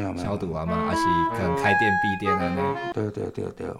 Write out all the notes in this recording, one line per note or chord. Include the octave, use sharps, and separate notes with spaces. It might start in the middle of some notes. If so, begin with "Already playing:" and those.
A3
E4
A#2
C#3
G#5
G#4
C4
C#3
F4